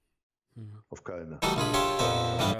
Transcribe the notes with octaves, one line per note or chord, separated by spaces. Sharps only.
E3 G3 A3 D#4 F#4 A4
A#1 F4 G#4 B5
F4 G4 C#5 E5 A5 C6
F2 A#2 B3 C5 E5
B1 G2 E3 G3 B3 F5